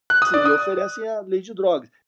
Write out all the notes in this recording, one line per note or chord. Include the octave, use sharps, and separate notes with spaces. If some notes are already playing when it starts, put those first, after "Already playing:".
F#6
D#6
D5
D#6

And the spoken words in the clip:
se lhe oferece é a lei de drogas.